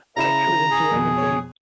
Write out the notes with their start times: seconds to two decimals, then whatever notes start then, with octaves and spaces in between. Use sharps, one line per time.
0.17 C#3 E4 A#5 E7
0.71 G#4
0.91 F2 B2
1.17 C#5